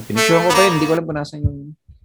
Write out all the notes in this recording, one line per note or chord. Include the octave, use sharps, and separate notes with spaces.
A3
B3
A#3